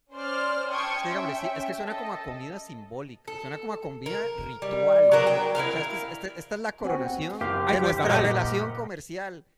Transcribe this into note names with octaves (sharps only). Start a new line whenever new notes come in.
C#4 C5 D5 C6 F6
G5 A5 C6 C#6 D#6 G#6
C#4 E5 G5
A4 D#5
A4
A#4
G3
F#3 B3 D4 A#4
G5
E4 F#4 A#4 F5
B3 C4 F#4 G#5
F#1 G4 F5
A#2 A#4 D#5 F#5